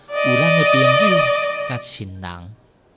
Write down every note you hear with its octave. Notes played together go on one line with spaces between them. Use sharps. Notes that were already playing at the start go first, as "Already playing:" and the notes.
D5 D#5